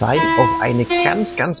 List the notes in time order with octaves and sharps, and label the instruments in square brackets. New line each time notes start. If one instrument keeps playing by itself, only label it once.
[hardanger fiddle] E4
F4